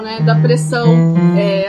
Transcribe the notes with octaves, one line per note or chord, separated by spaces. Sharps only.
D#3
E3
F3